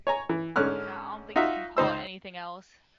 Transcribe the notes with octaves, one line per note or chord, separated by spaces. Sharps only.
C#5 G#5 A#5
E3
G#2 D3 C#4 F6 F#6
D#4 F4 F#4 E5
C#2 D#4 C5 E6